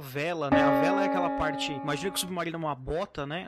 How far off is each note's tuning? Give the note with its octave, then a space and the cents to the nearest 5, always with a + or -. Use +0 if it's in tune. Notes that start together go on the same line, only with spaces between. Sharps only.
C#4 +0 A4 +0 D5 +35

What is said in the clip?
vela, né? A vela é aquela parte. Imagina que o submarino é uma bota, né?